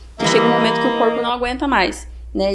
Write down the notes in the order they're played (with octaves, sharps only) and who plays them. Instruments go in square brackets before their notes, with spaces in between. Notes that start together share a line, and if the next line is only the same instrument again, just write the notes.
[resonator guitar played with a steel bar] E3 G3 [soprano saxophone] A#3 [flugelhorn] D#5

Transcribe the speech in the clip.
que chega um momento que o corpo não aguenta mais, né?